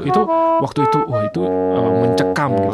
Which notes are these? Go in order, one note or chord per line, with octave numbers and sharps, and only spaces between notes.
F#4
E4
A4
D#5
F#2
G2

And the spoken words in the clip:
Itu waktu itu, wah itu eh, mencekam gitu.